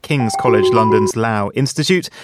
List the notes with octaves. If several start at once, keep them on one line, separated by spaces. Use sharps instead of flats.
G5
G5
F#4
F#4
B5
F#4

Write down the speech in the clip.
King's College London's Lau Institute,